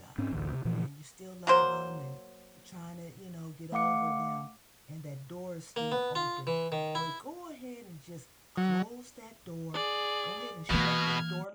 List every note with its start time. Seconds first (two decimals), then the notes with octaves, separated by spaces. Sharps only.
0.18 G#2 C4 C#4
0.31 A1 D2
0.52 C3
0.65 A#2 E3 F3
1.47 F#3 A#3 C5
3.72 A3 F5 F#5 D6 C#7
5.76 A#3
5.92 B3
6.15 F4
6.47 E3
6.72 D#3
6.95 E4
8.58 F#3
9.74 G#4 D5
10.70 B2 E3 A#3 F6 G#6